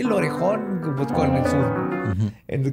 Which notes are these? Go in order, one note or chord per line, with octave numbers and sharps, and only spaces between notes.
D3 B3
D3
C4
F#4
A#3
G3
C#3 A#3
F2 B3
C4
F2 D4
B3 C#4
D#3
F#3
F4